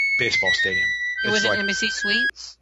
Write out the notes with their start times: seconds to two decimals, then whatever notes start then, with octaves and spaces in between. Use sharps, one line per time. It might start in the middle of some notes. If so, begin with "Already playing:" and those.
Already playing: C#7
0.33 C7
0.45 B6
0.58 A#6
0.71 B6
1.17 G6
1.97 A6
2.01 G#6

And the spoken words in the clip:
baseball stadium It was It's an like- Embassy Suites.